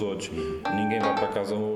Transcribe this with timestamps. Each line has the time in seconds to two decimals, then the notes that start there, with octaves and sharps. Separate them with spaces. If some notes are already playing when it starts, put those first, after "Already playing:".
0.36 G4
0.65 D4 G5
1.00 C#3 C#4
1.17 A4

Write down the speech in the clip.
outros. Uhum. Ninguém vai para a casa